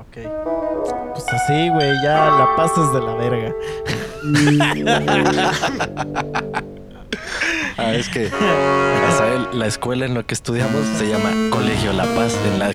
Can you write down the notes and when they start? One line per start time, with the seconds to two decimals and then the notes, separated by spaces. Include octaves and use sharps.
0.24 D#4
0.45 E3
0.62 D#4
0.74 C#2
0.88 B3
1.28 F#5
1.80 G6
2.14 G4 A4 E5 C#6
4.23 D3
4.72 D2
5.67 G1
8.31 F#2 C#3 C#4
10.60 A2
11.14 A3
11.53 B2
11.72 C2
12.03 A#3
12.34 G#2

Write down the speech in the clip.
ok. Pues así, güey, ya la pasas de la verga. ah, es que hasta él, la escuela en la que estudiamos se llama Colegio La Paz, en la